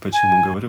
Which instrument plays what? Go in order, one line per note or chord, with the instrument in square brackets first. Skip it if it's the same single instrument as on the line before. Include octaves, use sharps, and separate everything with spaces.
[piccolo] G#5